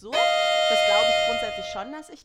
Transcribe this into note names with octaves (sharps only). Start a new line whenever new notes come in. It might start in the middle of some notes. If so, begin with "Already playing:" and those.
D#5 F5